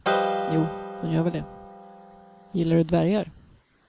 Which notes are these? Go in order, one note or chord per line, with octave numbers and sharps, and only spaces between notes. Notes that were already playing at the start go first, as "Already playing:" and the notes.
F3 G3 B4 C5 D#5 F5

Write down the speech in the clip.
Jo, de gör väl det. Gillar du dvärgar?